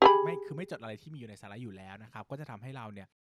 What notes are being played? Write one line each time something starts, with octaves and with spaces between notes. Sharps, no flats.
G4 G#4 B5